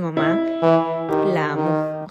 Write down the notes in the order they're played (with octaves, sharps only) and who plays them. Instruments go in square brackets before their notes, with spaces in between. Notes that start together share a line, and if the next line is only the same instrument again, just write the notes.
[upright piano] E4
[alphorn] E3
[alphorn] D#3 [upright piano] G4
[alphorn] D#3